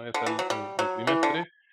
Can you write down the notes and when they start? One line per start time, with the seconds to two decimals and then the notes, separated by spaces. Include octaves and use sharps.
0.14 D3
0.26 E3
0.39 F#3
0.50 G3
0.79 F#3
1.07 E3
1.23 D3